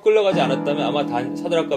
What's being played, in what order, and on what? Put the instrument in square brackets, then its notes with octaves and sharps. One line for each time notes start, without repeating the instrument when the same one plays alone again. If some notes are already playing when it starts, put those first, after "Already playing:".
[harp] E3 G#3 A#3 D4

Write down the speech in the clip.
끌려가지 않았다면 아마 사드락과